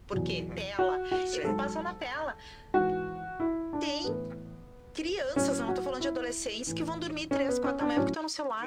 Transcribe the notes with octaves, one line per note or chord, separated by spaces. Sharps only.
E2 B2 F#3
F#4
F#4
G#2 F#3 A4
G#2 E3 F#4
E4
D4
A2 E3 B3
A2 F#3 C#4
F#4
E4
A2 E3
C#4
B3
C#4
D4
A2 F#3 C#4